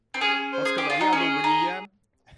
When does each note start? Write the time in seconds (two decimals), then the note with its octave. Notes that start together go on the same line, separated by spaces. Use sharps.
0.14 C4
0.21 C#4 G#4
0.52 C5
0.65 G#4
0.78 G4 G#4
0.90 F4
1.01 D#4
1.13 C#4 G#4
1.44 D#4